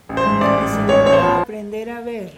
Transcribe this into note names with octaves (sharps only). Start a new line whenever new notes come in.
A1
C5
G#2
A1 D5
A1
G#2
A1 C#5
A1 C#5
C5
F3